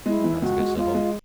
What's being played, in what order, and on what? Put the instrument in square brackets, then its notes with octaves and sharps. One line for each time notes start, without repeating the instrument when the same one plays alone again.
[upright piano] G#3 [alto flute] E4
[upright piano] E3
[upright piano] C#2 [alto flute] F#4
[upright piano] G#3
[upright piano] G#3 [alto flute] F4
[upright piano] G#3